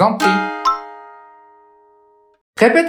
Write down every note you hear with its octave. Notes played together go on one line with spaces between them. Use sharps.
D#4 G#4 F5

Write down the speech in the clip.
en prie. Répète